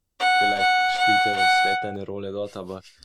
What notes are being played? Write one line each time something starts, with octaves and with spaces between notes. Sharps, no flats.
F#5
F#5
F#5
F#5